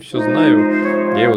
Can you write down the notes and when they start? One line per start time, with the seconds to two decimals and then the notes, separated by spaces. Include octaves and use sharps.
0.13 C3 F3 G#3 D#4
0.55 C5
0.70 C5
0.84 C#5
1.13 F5